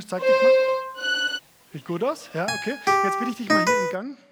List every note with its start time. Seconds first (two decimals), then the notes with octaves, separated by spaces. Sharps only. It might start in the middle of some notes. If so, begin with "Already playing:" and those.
0.21 C5
1.00 F#6
2.48 G#5
2.87 G4
3.50 D#4
3.67 B4